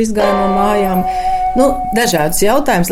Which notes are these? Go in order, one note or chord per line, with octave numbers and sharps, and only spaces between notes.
F#3 C5 D5 F#5